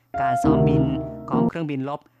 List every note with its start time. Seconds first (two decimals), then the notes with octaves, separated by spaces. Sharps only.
0.14 F5
0.44 D2 C3 D#3 E5
1.33 F3 A#3